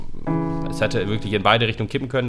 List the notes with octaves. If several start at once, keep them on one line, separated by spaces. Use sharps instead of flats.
C#3 E3